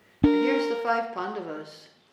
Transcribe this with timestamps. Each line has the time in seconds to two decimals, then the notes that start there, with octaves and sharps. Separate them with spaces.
0.24 D4 A#4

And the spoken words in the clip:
And here's the five Pandavas.